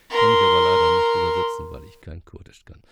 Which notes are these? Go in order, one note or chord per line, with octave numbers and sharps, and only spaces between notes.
A#4 C6